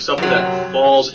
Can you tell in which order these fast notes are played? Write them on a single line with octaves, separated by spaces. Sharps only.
F#2 F#3 C3